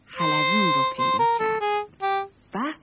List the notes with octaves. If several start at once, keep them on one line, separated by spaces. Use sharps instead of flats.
C5
C5
A#4
A4
G#4
G4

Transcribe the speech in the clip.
حلزون رو پیدا کرد و